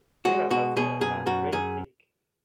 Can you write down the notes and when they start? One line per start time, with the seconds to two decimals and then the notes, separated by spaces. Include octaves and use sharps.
0.25 G#3 F#4
0.50 B2 F#4
0.77 B2 G#4
1.01 F#2 G#4
1.26 F#2 F#4
1.52 F#2 G#4